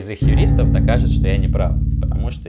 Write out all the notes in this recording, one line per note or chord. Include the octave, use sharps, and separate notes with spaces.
A1 D2 C#3